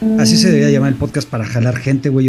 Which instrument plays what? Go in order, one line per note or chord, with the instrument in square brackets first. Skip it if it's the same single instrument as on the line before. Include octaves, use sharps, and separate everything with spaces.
[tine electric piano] A3